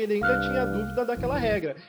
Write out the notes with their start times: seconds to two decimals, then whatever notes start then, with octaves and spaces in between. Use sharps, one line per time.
0.21 C2 G2 F5 F6 F#6
1.16 F#1 B1 F2 E3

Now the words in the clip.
ele ainda tinha dúvida daquela regra.